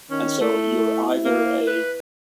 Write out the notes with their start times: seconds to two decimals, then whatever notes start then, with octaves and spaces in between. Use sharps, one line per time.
0.10 D#3 C#4
0.41 A3 E4
1.25 A#3
1.67 B4